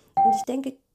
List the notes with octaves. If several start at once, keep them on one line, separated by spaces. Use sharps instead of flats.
G5